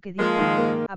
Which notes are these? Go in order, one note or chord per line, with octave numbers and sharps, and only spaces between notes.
F3 G#3 A#3
D#3
A#3